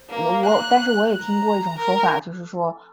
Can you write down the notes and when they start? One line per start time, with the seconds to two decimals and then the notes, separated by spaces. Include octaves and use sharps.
0.10 A#3
0.46 F#6
1.21 A#5
1.79 A#4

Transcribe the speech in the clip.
我，但是我也听过一种说法，就是说。